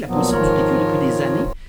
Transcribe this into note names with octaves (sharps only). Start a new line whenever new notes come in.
A#2 F3 F#3 B3
G#2 D#3 F3 F4 A#4 C#5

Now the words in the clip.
la position du PQ depuis des années,